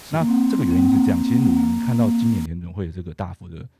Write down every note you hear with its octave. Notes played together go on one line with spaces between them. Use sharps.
A#3
C4
C4
C4
A#3
A#3